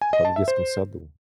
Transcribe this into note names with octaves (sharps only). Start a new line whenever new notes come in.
G#5
D#5
A5
E5
C5